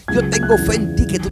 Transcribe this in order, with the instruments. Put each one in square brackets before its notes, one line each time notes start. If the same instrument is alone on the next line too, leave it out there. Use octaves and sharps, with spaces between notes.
[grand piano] C#2 C#3 F#3 G#6
G#6
F#6
G#6
E2 C#3 E3
D#3 F#3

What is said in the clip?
Yo tengo fe en ti, que tú